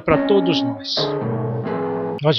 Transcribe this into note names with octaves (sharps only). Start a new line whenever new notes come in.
C4 C#4 C#5 D#5
D3 G#4 C5 D#5
G#2 B2 A3 D#4
A2 F3 C4 G#4 B4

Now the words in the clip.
para todos nós. Nós